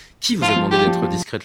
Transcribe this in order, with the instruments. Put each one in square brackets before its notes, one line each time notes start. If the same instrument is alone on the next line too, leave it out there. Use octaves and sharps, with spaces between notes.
[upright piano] F3 [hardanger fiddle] F4
[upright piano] F3
[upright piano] G3 [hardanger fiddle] G4
[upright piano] F3
F3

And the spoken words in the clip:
Qui vous a demandé d'être discrète?